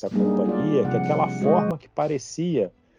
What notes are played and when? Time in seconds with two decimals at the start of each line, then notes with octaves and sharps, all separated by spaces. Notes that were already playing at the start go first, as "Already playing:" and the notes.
0.11 F#3 G3 A#3 D4 D#4 G#4
0.46 F4 D5
0.84 C3 F3 F#5
1.41 G#3 F#4 C5 D#5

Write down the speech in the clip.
da companhia que aquela forma que parecia,